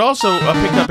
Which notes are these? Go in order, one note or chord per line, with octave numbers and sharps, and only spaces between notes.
A#5 E6
D#3
D#3 D4
B3 C#4